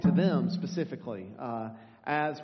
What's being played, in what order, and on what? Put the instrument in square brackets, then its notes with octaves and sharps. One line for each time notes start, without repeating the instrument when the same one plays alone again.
[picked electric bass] F3 F#3 G#3